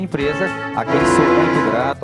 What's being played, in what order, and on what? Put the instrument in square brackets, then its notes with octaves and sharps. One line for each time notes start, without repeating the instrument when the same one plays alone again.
[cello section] C#4 A4
[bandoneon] F2 C#4 E4 [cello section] D3 F4 B4